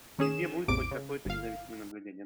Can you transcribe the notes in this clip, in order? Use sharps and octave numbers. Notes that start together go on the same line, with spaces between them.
D#3 C#4 G#4 E7
A1 E2 C3 D6 D7
C#3
G1 F5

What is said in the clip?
Где будет хоть какое-то независимое наблюдение?